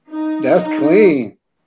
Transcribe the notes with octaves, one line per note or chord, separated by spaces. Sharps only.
D#4
D#4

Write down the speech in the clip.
That's clean.